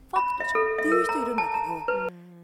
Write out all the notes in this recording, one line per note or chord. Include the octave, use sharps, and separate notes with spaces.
B5
E5
A4
E5
A#4
A#5
A5
A#5
B4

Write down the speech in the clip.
ファクトじゃん。っていう人いるんだけど、うん。